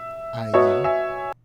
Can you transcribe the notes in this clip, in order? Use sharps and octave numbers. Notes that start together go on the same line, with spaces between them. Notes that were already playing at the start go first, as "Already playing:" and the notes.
Already playing: E5
F#4 B4 C#5 D#5 E5 A5 C#6
E5 G#5